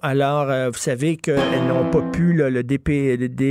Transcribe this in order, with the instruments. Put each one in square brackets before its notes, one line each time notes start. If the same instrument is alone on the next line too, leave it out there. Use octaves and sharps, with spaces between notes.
[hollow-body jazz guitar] F2 C#5 D#5 [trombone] E3 [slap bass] C4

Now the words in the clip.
Alors, euh, vous savez qu'elles n'ont pas pu, le, DP, le